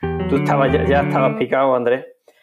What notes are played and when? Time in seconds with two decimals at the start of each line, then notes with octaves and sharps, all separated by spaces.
0.03 E2 G4
0.20 F#3
0.35 D3
0.52 A3
0.68 E2 G4
0.85 F#3
1.02 D3
1.18 A3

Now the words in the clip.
Tú estabas, ya, estabas picado, Andrés,